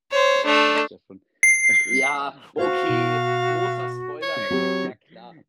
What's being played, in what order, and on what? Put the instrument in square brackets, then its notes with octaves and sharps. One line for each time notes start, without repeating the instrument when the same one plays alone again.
[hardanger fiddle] C5 C#5
A3 D4
[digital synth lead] C7
[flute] F#4 [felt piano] C5 [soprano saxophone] F5
[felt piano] B2
[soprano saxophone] C#5
[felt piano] F#3 C4 G4